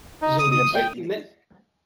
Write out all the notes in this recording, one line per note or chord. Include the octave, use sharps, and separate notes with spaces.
D#4
D#6
D#6
G5